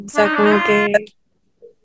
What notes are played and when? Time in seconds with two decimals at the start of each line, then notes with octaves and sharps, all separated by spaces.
0.16 D4
0.25 D#4
0.35 D4
0.45 D#4
0.54 F4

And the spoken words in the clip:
O sea, como que